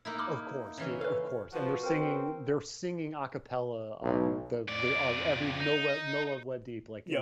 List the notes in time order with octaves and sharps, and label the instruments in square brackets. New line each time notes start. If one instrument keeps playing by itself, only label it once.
[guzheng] A#3 D#4 E4
[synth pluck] B5 D6 F6
[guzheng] C#3 E3 C#4
[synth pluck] A4 B4 [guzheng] F5
[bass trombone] F3 [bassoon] F#4 [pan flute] B4
[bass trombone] C4 [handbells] A#4 G5
[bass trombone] B1
[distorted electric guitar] F2 D5
D#4